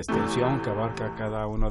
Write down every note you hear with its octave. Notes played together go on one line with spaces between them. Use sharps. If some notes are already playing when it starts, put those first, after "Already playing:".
E2 C3 E3 A3